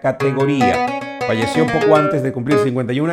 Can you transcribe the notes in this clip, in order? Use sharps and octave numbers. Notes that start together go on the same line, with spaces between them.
C#3
C#3
B3
B3
C#4
C#4
B3
C#4
B3
A#3
G#3
G3
G#3